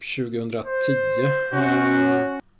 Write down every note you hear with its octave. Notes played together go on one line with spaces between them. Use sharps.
C5
C#4 F#4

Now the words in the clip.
2010. ehm,